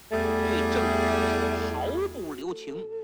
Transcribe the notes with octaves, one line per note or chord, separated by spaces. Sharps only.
E2 G3 A3 G#4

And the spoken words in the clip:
对政敌是毫不留情，